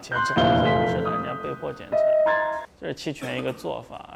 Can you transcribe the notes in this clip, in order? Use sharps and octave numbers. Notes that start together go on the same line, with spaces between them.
C6 F#6 G6
F1 A#1 E2 E5 F5 G7
F1 A3 B6
D#6
D#5 E5
A#5 C6 G#6 A6